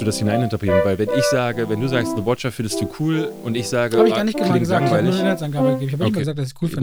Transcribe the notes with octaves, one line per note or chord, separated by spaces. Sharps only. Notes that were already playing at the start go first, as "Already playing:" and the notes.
Already playing: E3 G3 C4
D5 F5
B4 D5
B4 D5
E3 B3
C4 E4
E4 G4
E3 G3 B3 F4 A4
G4 B4
F4 A4
D4 F4
B2 G3 B3 D4 F4
C4 E4
C4